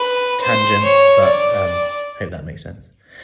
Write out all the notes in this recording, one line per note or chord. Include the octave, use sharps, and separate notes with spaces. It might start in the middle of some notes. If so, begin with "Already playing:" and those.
Already playing: B4
C5
C#5
D5